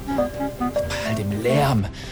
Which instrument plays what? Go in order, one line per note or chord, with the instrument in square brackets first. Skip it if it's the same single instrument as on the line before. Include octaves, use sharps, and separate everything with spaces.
[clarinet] C#4
[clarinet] B3 [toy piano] D5
[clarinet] C#4
B3
[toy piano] D5
[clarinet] A3
A3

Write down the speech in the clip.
Bei all dem Lärm